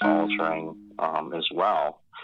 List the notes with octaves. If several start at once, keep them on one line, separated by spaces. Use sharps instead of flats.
G#3 D#4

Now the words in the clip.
altering um, as well.